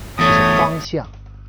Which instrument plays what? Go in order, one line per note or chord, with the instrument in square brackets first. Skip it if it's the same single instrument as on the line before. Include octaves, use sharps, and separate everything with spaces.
[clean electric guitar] E2 A3 [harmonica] C#5 [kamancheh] D#6